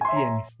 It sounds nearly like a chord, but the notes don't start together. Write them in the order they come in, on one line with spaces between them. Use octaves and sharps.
G#5 C6 E5 C#5 A#5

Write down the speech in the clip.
tienes,